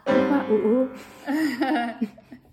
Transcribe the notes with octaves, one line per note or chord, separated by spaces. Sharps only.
G#2 G3 C4 C#4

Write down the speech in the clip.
Pourquoi oh oh?